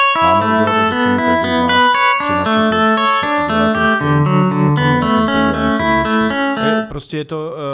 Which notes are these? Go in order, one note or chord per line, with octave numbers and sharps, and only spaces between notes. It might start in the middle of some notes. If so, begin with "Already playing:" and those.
Already playing: C#5
E4
A3
A4
B3
E4
B3
B4
C#5
D4
A3
A4
C#5
D4
A3
G4
D3
F#3
D3
B3
A3
C#4
A3
E4
A3
C#4
A3